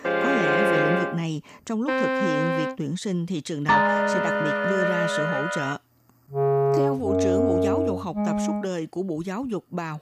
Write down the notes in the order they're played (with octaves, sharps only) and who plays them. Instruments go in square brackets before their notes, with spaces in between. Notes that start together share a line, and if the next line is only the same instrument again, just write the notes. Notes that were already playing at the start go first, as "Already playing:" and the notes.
[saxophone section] F3 G#3 C#4 G4 C5 F5
[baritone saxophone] C4
[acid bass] G#3 [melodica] B4 D#5 F5 [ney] D5 [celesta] A#5 D6 A6
[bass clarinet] C#3
F#2
G#3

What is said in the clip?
có lẽ về lĩnh vực này, trong lúc thực hiện việc tuyển sinh thì trường đại học sẽ đặc biệt đưa ra sự hỗ trợ. Theo Vụ trưởng Bộ Giáo dục học tập suốt đời của Bộ Giáo dục bà